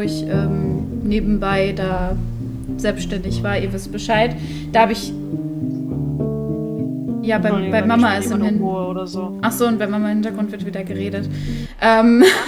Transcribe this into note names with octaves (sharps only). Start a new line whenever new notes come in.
D#3
D#2
F1
A#3
D#3
D#2
F3
A#2
C2
C2
F3
A#2
G3
D3
D#2
D4
G3
D3
D#3
C3
D2
A3
D#3
C3
A#3
F3
G2
G2
A#3
F3
D4
G3
C3
G4
D4
G3
F3
G2
G1
A#3